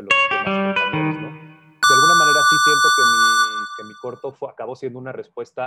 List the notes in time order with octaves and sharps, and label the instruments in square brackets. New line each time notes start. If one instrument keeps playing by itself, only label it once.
[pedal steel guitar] C#5
G4
G3
B4
D#3
[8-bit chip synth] D6 F#6